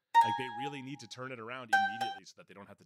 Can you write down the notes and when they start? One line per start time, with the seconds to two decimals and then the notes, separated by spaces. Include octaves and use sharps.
0.15 A#5
0.21 G#5
1.73 G5
2.01 G5